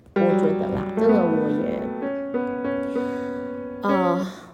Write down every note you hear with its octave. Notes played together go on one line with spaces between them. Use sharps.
G3
F#3
G3
A3
B3
C#4
B3
C#4
B3
C#4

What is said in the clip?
我觉得啦，这个我也，呃，